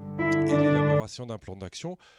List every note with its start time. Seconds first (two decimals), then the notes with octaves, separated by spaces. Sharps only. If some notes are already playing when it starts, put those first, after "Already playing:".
Already playing: G2 D3
0.19 E4
0.49 D4